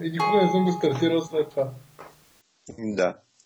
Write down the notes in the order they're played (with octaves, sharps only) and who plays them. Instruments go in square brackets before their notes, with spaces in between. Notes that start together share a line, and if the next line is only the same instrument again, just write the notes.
[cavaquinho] G#4 C#6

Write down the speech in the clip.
И никога не съм го стартирал след това. Да.